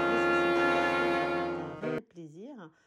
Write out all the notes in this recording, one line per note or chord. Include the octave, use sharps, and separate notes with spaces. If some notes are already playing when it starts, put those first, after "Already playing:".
Already playing: F2 D#3 C#4 F4
F2 D#3
F2 D#3
C3 D#3